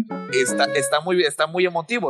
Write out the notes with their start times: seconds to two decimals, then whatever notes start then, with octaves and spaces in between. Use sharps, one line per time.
0.10 F#3 C#4 A4
0.29 C#3 B4
0.48 G#3 D#4 A4 C#5
0.67 C#3 C#5